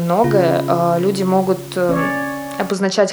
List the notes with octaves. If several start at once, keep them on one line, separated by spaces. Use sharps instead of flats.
C#3 F4
C#4 C#5 D5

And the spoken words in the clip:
многое. Люди могут обозначать